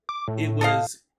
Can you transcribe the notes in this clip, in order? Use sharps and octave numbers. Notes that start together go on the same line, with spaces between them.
D6
A2
A4 D#5 F5